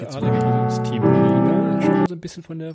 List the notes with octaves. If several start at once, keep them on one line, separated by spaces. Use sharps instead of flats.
B2 F#3 A3
C3 E3 G3
E3 G3 D4